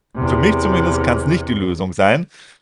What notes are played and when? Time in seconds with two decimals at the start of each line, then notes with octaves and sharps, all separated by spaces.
0.16 E2 C3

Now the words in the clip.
für mich zumindest kann es nicht die Lösung sein,